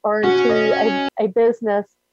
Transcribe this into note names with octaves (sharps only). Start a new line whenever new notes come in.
C#4 F#4
D#5